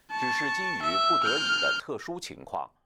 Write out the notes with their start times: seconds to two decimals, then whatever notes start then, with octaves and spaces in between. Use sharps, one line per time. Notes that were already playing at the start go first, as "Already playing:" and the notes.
0.11 A5 C#6
0.82 E5
1.24 F6 G6